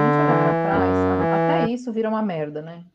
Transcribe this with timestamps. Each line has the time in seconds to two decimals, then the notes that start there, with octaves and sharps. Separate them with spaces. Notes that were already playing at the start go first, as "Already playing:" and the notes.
Already playing: D3
0.27 E3
0.73 F#2
1.18 E3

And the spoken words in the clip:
a gente olhar para trás, a, até isso vira uma merda, né?